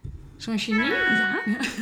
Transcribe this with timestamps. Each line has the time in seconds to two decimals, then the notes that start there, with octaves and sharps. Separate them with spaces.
0.71 A4
0.78 E4
0.84 C#4
0.90 F#4